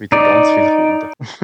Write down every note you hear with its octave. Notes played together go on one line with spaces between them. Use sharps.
D#4 D5